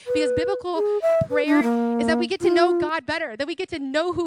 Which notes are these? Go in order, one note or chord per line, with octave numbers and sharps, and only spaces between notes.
B4
G#4
E5
B4
D4
A#3
F4